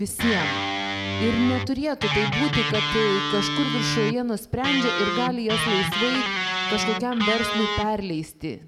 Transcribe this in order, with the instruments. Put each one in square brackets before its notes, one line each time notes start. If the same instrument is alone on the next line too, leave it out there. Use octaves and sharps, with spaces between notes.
[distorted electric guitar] F2
F#2
G2
D3
C#3
D3
D3
D3
F3
E3
D#3
E3
F3
G#3
G3
F#3
G#3